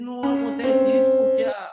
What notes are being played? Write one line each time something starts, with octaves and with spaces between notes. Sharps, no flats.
C#4
C4